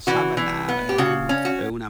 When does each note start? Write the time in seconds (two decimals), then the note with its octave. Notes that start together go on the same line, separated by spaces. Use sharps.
0.07 E3 F#4
0.37 E3
0.69 B3
0.89 G4
0.98 C#3 F#4
1.29 C#4
1.45 F#4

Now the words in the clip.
sábana, un- una